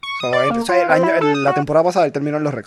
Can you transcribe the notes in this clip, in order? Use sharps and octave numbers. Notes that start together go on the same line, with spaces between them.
C#6
D#6
D5
A#3
F4
C4
E4
A4
D#6
F#4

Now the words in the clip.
So, él- o sea, el año, el- la temporada pasada él terminó en los Red